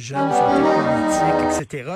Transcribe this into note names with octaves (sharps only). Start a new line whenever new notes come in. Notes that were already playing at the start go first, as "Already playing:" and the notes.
G3 C#4
B3
D#2 C#4
D#4
G3
E2